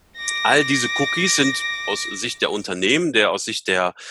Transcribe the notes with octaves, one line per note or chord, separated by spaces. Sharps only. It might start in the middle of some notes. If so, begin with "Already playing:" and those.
D6 A#6